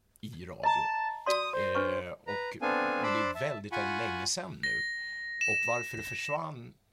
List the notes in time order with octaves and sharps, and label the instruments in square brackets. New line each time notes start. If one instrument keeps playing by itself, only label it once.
[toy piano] D#5 A#5 [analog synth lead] A5
[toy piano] F#4 D5 C6 [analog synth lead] D#6
[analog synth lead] C5
[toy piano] D4 B4 C#6
[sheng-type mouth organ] B4 A#5
B3 C4 D4 A4 F5 G#5
D4 C5 A5 B5 D6 E6
E5 A5
F4 F#5 G#5 B5 C#6
[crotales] A#6
E7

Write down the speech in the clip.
i radio. Eh, och, men det är väldigt, väldigt länge sedan nu. Och varför det försvann